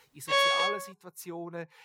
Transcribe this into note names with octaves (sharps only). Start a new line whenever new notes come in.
C#5